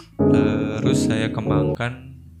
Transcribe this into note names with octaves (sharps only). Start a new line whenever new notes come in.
F#2 D3 G#3 B3 D#4
F#2 D3 G#3 B3 D#4
D#2 D3 F#3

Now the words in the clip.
Terus saya kembangkan